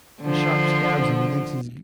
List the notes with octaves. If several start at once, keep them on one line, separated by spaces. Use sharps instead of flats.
D3 F3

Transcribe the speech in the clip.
His sharp stabs him and thinks he's